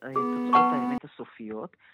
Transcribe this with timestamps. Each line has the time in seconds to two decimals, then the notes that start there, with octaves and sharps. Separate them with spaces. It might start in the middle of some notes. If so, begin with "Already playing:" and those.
0.16 B3 G#4
0.53 B4 F#5 A5 C#6